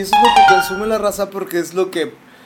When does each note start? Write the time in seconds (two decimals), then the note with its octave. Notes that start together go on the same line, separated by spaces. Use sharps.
0.13 G#5
0.25 A#5
0.36 G5
0.48 F6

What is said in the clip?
Eso es lo que consume la raza porque es lo que